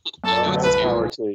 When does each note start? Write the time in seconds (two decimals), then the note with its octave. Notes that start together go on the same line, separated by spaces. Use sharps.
0.24 F#2 A4
0.44 D3 F#3 A3 D4
0.63 C2 B4
0.84 A#2 F3 G#3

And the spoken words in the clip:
I Well, know more it's power terrible.